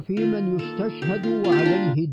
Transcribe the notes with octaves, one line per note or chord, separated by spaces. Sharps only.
D#3 F4
A#3 A4
D#3 G4
F4
A#3 F4
G4
F4
D4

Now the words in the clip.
في من يستشهد وعليه